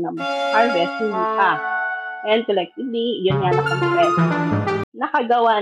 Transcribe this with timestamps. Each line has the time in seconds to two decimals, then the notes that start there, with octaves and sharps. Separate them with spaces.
0.19 C#4 F5
1.12 A3
1.52 F#5
3.30 C#3
3.51 A4
3.66 F6
3.81 F4
4.02 D#6
4.17 E3
4.30 D4
4.51 G#2
4.66 G4